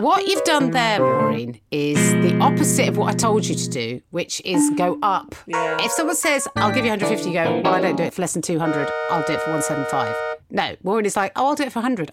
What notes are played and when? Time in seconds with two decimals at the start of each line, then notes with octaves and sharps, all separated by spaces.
0.16 G4
0.35 B4 C#5 D#5
0.60 E3
0.98 C3 C5
1.15 D3 A3
1.95 B2 F3 G#3
4.54 D4
5.53 A#4 B4 C#5 F5
6.23 C#5
6.56 A1 A2 D4 D5 G5 B6
7.02 D3 E3 D4
7.44 A#2 D3 E3 F3 A#3 B3
7.64 E3 F#3 G3 A#3 C#4 D#4
8.63 A#4 D#5 F#5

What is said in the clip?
What you've done there, Maureen, is the opposite of what I told you to do, which is go up. Yeah. If someone says, I'll give you 150, you go, well, I don't do it for less than 200, I'll do it for 175. No, Maureen is like, oh, I'll do it for 100.